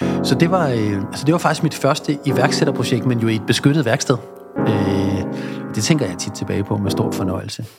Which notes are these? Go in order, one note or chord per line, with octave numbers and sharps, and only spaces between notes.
F#2 C#3 F#3 B3 E4
C#3 F#3 B3 D4 G4
C3 D#3 G#3 C#4
G2 D#3 G3 B3 E4